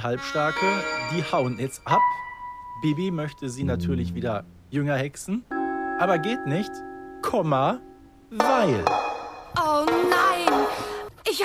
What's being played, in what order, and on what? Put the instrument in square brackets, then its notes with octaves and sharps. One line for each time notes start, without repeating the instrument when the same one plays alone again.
[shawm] C#4
[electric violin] D#4 D7 [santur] A#4
[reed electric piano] B5
F2
[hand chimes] C#4 E4 F#4 G5 E6 G#6
[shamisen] D4
G#5
A#3
F3
G#3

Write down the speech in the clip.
Halbstarke, die hauen jetzt ab. Bibi möchte sie natürlich wieder jünger hexen, aber geht nicht, Komma, weil. Oh nein! Ich